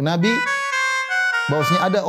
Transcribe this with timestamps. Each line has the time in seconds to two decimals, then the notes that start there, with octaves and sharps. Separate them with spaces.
0.23 B4
0.46 C#5
0.72 C5
1.10 F#5
1.32 A#4
1.60 D5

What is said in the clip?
Nabi bahwasanya ada